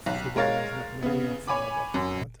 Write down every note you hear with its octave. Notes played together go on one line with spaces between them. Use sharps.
B1
G#3 A#4 C#5 F5 A6
C#3 B3
C#5 G#5 B5 D6
F#2